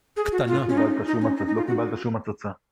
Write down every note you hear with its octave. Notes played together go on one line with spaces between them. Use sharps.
G#4
F#4
F4
C#4
D#4
D#4
C#4
D#4
D#4
F4
F#4